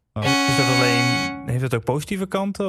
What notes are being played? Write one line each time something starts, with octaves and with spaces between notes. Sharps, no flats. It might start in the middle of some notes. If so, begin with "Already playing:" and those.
C#4 F#5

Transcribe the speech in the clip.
Oh. Is, is dat alleen, heeft dat ook positieve kanten?